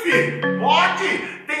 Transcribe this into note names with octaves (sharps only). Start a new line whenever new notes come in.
D3 B4
F#3 C#4 B4